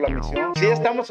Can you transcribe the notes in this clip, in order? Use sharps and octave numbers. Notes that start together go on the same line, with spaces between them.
D#1
F4
D#3